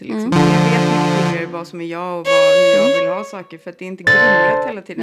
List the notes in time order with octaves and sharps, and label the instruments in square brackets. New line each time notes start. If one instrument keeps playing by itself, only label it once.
[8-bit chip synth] D3 F3
[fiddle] C#5
[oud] D3 [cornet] C5 [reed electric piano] A6